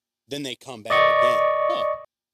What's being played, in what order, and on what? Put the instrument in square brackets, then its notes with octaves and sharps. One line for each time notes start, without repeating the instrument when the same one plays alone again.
[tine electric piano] D5 D#5 C#6